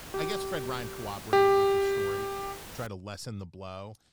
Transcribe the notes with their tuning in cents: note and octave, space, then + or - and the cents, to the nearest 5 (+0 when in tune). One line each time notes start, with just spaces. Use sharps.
G4 -20
G4 +10